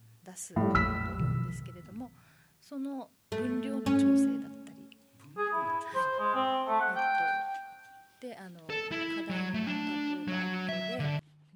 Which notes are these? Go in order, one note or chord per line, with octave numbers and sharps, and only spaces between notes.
A2 F3 G3
A#1 F2 F#3 E6 B6
B2 D#3 F3
A3
C#4
G#4
E4
C5
G#3
C4
A3
F#5
G5
A4
E4
F#3
A3
D4
F#3
E5
D3